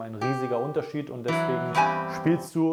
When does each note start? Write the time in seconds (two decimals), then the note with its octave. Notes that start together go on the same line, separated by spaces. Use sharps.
0.21 G4
1.28 E3 F#3
1.75 E2 G2 C4 G4 G#5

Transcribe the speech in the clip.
ein riesiger Unterschied und deswegen spielst du,